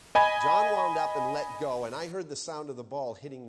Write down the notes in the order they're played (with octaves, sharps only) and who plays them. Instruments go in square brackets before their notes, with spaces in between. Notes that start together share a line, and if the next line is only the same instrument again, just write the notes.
[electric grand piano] D#5 G#5 B5 G#6